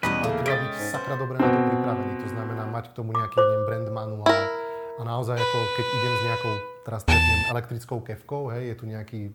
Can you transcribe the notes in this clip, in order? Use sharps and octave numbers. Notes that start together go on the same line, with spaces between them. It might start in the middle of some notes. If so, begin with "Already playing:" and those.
E2 B2 G3 C#4 B4 D#5
C#3 A3 A#3
G#3 C#4 D#5 G5 A6 B6 D7
G#2
B3 C5
B2 C4
D6
C5 D6
E4 A#4
B4
E2 A5